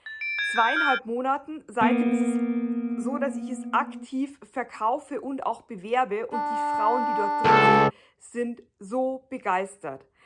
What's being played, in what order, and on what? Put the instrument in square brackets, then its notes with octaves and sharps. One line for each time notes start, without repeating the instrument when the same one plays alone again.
[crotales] A6
D7
G#6
G6
F6
[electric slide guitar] A#3 B3
[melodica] D4
[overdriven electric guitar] C#2 [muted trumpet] A4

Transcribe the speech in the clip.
zweieinhalb Monaten. Seitdem ist es so, dass ich es aktiv verkaufe und auch bewerbe und die Frauen, die dort drin sind, sind so begeistert.